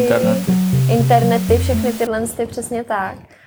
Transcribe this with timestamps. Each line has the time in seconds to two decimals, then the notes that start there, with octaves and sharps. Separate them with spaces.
0.23 F#3
0.48 F#3
0.73 C3
0.99 C3
1.23 F#3
1.48 F2
1.74 A3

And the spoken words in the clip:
Internety. Internety, všechny tyhle ty přesně tak.